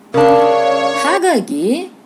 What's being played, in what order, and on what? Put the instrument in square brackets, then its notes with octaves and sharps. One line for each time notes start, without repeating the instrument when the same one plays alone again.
[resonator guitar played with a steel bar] C#3 D4 [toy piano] A#4 [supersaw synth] C#5 [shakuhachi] F5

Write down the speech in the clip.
ಹಾಗಾಗಿ